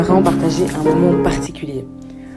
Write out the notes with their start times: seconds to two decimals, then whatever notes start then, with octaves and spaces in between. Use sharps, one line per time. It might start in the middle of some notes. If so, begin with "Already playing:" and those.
Already playing: G#4
0.08 C#2 C#3
0.85 C#2 C#3 A#4
1.11 G#4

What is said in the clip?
vraiment partager un moment particulier.